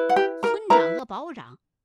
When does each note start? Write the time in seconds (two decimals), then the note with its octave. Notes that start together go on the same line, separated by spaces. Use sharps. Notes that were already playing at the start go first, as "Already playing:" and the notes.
Already playing: E4 B4
0.09 F#5
0.16 G4 G5
0.43 A#4 A#5
0.70 E4 A#4 B4 A#5